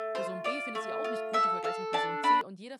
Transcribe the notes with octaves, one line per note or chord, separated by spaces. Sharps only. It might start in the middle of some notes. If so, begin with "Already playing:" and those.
Already playing: A3
F4 C5
F4 D5
A3
F4
A4 E5
A4 F5
D4 A5
D4 B5